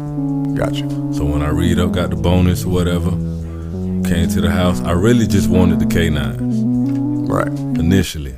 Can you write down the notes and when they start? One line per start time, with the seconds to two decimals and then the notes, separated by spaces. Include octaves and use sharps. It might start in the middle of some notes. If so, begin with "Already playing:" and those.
Already playing: D3
0.17 C#4
0.62 C#3 D4
1.50 B2 D4
1.66 A3
1.73 F#2
1.81 G#3
1.96 A2 F#3
2.17 E3
2.40 D3
2.61 E3
2.84 E2
3.73 F#2 F#3
4.17 G#3
4.61 B2 F#3
5.06 G#3
5.29 A3
5.51 B2
6.40 B3
6.52 A3
6.66 B3
6.84 C#4
7.05 D4
7.28 C#3 C#4
7.36 E4
7.43 D4
7.58 C#4
7.72 B3